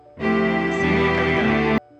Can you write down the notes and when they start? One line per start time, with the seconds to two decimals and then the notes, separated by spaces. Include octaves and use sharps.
0.21 D2 C3 F3 A3 E4 G4
0.81 E2 B2 G3 B3 D4
1.41 D2 D3 A3 D4